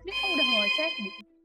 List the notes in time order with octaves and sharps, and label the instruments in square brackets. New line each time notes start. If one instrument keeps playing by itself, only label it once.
[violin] C6 D#7